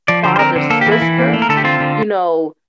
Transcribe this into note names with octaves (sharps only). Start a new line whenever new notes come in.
F3 D5
D3 C5
C5
C4 A#4
D3
A#3 A4
G4
E3
E4
E3
A#3
A3
A#4
D3 A4
G4
C4 F4
D3